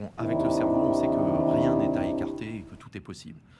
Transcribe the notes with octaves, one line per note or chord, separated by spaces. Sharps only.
D#2 C3 D#3 D4 E4